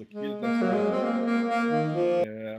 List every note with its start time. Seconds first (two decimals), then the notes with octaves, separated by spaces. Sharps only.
0.11 G#3
0.42 A#3
0.62 F#3
0.72 G#3
0.91 C4
1.03 A#3
1.25 A#3
1.48 A#3
1.70 D#3
1.93 F3